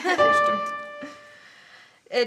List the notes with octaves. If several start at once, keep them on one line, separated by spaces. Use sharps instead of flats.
D5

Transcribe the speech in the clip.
stimmt. Äh,